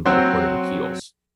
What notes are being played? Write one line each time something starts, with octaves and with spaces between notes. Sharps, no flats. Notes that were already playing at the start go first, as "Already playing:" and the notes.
F#3 C4 F#4 C5